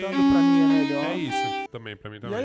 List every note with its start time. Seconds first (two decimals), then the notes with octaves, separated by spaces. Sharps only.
0.13 C#4
0.70 D#4
1.29 G4